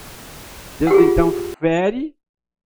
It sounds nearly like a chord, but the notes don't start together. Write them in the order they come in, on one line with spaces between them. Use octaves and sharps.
F#5 G4 G#4 F4